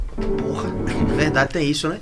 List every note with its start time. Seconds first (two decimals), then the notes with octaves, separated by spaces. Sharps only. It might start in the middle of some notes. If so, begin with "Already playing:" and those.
0.18 G2 A3
0.29 G1 G3
0.39 A3
0.49 G1
0.64 F#2
0.79 F#1
0.86 B3
0.94 F#1 A3
1.10 D2 G3
1.26 G3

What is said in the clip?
Porra, verdade tem isso, né?